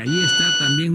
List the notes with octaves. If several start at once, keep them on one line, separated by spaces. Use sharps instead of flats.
F#6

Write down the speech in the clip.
ahí está también